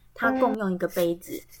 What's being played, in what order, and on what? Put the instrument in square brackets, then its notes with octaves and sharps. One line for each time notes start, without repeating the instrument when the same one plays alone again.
[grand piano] C4